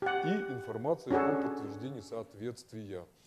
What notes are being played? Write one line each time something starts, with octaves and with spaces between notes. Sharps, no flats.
G4 F#5
C#4 D4 F#4 G#4 A4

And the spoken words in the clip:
и информация о подтверждении соответствия.